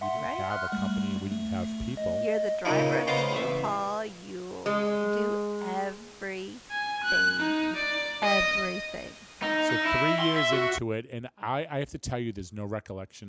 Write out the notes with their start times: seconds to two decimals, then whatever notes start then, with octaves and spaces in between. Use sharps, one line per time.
0.01 E5 F#5 C6
0.50 C6 F6 F#6
0.72 G3 A3
1.32 A3
1.97 D#5
2.65 A#2 C#3 D#4 E4
3.07 C#3 B3 C5 D#5 F5 A#5
3.33 A1 E5
4.66 G#3
6.71 G#5
7.04 F#6
7.40 D#4
7.76 D5
8.23 D#5
9.42 D#4
9.70 D#4
9.85 E4
10.20 C6
10.36 E5
10.52 F#4